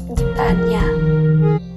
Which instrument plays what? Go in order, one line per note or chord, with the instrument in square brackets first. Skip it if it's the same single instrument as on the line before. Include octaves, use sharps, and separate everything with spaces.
[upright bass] C#3 [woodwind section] A#4
[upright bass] F3
D#3
[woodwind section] G#4